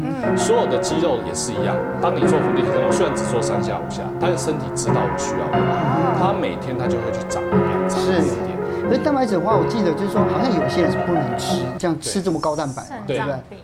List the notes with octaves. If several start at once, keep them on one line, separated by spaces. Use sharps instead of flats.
C2 A#2 F#3 D#5
F5
D#5
C#5
D#2 D#3 F#3
C2 C3 F#3 C5
C5
A#4
F#4
C#2 C3 D#3 F#3 F4
F#4
C#5
C5
C#5
C#2 C#3 F3
C2 C3 F3 F5
C#2 C3 F3
D#2 C#3 F#3
C#2 C3 F#3 F5
F5
C#5
F#2 C#3 F3 C5
F#2 F3 C5
C5
C#5
C5
F#2 C#3 F3 G#4
F#4
F#4
F#2 F3 F#4
F#4
G#4
A#4
G#2 D#3 F#3 C5
C5
A#4
C#2 C#3 F3 G#4
F#2 C#3 F3 F#4
F5
D#5
C2 C3 F#3 D#5
F5
F#5
F5
F#2 F3 D#5